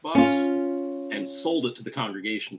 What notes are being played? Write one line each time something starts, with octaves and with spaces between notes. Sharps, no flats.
C#4 F4